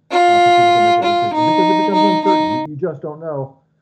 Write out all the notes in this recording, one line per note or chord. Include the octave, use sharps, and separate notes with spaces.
F4
F4
D#4
D#4
D#4